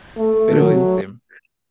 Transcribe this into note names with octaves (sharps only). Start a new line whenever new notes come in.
A3
F#3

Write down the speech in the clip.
Pero este,